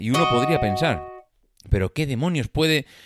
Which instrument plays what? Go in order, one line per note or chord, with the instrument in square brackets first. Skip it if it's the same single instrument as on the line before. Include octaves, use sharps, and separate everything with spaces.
[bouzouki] F#4 D#5